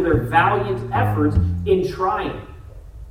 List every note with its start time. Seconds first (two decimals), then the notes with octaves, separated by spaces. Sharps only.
0.13 A#2
0.94 G#2
1.35 F2